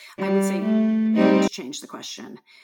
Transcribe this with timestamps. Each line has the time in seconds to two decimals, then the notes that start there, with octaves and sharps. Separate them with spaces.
0.18 G3
0.62 A3
1.15 G3 C4 D#4